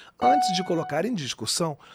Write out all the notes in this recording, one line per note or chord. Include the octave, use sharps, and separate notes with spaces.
F#5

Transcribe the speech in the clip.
antes de colocar em discussão